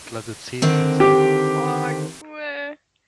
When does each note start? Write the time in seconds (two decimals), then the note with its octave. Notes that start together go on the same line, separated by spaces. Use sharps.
0.62 D3 D#3 C4
1.00 G4